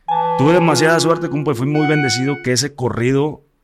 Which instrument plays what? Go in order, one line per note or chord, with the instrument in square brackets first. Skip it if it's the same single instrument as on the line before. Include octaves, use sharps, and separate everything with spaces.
[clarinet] E3 [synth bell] G#5 A5
[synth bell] F4
[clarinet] F#5